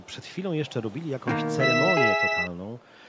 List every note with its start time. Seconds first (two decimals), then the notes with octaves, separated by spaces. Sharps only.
1.28 B2 D#3 A#3
1.60 E5 B6 E7
1.97 G#4